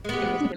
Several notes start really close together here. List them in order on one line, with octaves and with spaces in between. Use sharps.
G#3 B3 G4